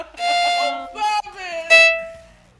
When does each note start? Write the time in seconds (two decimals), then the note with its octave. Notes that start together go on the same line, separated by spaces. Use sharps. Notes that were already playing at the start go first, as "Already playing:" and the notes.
0.19 F5
1.70 E5